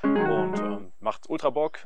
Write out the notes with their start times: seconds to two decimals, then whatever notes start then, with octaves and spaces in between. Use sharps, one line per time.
0.04 G#3 C#4
0.16 F#3 G#4
0.20 D#3
0.26 F#4
0.37 F#3
0.53 G#3 D#4